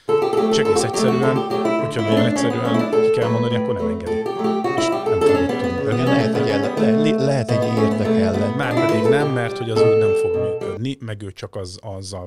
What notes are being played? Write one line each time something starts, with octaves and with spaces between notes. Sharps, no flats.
D3 A4
G4
A4
F#3 A3 G4
A4
D3 A4
F#4
G4
F#3 A3 G4
F#4
D3 A4
G4
F#3 A3 G4
E4
D3
E4
F#3 A3 C#4
D4
A2 C#4
B3
F#3 A3 C#4
E4
D4
A2 A4
F#3 A3 B4
A2
F#3 A3
A2 A4
G4
F#3 A3
G4
C#3 F#4
E4
G3 G4
A4
C#3 A4
D4
C#4
G3 B3
B3
C#3
B3
G3 C#4
A3
C#3 B3
C#4
G3 B3
A3
B2
A3
B2 B3
B3
A3 C#4
B3
B2 A3
A3 B3
B2 C#4
D4
E4
A3 B4
A4
B2 G4
G3
B2 A4
G3
B2
G3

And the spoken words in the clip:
És egész egyszerűen, hogyha nagyon egyszerűen ki kell mondani, akkor nem engedi és nem fogod tudni bevinni. Igen, lehet, mert... egy elle, le, lehet egy érdek ellen. Már pedig nem, mert hogy az úgy nem fog működni, meg ő csak az, azzal